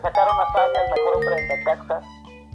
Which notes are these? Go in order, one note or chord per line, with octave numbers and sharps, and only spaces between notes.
G#5
D6
C5
F#5
A#4
A#6
C7
C7